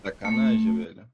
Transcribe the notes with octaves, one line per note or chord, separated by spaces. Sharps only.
A3